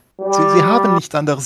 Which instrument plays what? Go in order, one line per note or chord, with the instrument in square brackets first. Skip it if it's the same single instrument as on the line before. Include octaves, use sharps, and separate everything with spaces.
[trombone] G3